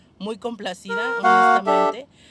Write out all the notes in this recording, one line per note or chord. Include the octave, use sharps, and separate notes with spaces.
A#4
A#3 F#4 F5 F#5
D4 G4 A4 E5